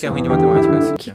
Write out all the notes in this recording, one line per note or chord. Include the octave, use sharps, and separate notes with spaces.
E2
D3 G4 G5
D3
E4 E5
D3